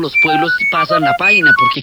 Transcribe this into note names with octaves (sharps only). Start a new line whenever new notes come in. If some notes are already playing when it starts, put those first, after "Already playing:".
D7
G5
F#6
C#7
D6
D#5
F5
D#7
F#6
C#6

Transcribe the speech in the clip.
los pueblos pasan la página, porque